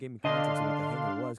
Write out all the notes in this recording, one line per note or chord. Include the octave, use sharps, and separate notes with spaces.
D3 D4 D#5 F5 C6